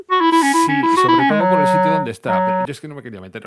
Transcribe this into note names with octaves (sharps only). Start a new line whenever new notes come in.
F#4
E4
E4
C#4
E4
C#4
E4
F#4
E4
C#4
G#3
F#3
F#3